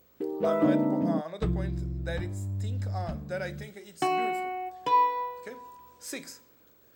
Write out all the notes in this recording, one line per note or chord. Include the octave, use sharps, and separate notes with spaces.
D#4 G4 A#4
G#3 A#4 B4 E5
D3 G#3 A#3 C4 D4 D#4
C4
F3 G#3 C#4
C2 F3
G2
D2 G3
F#4
B4